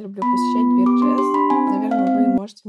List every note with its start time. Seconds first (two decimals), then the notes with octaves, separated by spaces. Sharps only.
0.22 B3 B5
0.38 F4
0.55 B3
0.71 B3
0.86 G4 D6
1.02 D4 C6
1.18 G4 C6
1.34 D4 B5
1.50 C4 G#5
1.67 D#4
1.83 C4
1.91 F5
1.99 C4
2.07 F5
2.15 B3